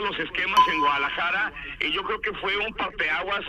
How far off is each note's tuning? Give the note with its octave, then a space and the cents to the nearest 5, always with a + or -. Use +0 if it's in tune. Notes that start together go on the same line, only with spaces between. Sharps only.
B5 +40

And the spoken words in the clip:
los esquemas en Guadalajara, y yo creo que fue un parteaguas